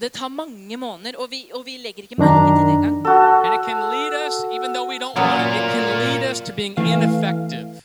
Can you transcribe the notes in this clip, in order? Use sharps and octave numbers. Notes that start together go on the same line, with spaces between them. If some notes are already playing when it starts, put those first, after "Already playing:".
F#2 D#3 D4 A#5
F#4 A4
A#2 F#3 A#3 B3 C#4 F4
E3 A3 F5